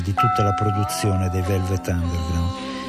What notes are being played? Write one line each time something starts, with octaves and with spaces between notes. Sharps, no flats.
F#5 E6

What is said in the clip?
di tutta la produzione dei Velvet Underground